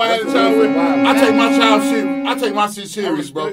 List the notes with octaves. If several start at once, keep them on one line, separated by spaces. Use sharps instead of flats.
C4 C#4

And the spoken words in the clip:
I had a child with. I take my child shit. I take my shit serious, bro.